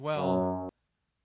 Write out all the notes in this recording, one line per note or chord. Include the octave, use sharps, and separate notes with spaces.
F#2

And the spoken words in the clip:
well,